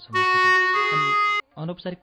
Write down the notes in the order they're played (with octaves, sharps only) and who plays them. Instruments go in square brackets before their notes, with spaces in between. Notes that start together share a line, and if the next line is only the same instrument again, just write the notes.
[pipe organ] F#4
G#4